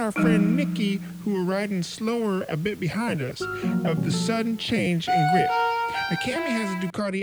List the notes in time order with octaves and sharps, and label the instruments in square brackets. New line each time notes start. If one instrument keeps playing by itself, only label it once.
[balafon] F3 G3 D#4
[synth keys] G#1 F#4 E6 F6
F3 F#3 A#3 F#4
B2 G3 C#4
F3 A4
[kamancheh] F#5
A#4
G5
E4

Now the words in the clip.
our friend Nikki, who were riding slower a bit behind us, of the sudden change in grip. Now, Cammy has a Ducati